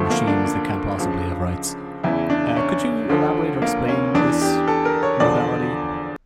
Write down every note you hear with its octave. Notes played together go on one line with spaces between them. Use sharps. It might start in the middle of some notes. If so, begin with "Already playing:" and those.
Already playing: D2 D3 F3 A3
A#3
D4
D4
C#2 C#3 F3
E2 C#3 E3 E4
D4
C#4
D2 D3 F3
A#3
C#4
E2 E3 D4
G4
A4
A#4
C#5
E2 D3 F3 D5